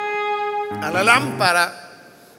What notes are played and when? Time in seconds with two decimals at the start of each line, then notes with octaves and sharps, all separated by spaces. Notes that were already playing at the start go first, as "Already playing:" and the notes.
Already playing: G#4
0.71 G#2
0.93 A#2
1.14 C3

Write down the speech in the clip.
a la lámpara